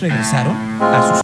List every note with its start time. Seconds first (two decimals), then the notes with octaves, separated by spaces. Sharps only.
0.11 A2
0.79 G#3 C4 F4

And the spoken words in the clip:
regresaron a sus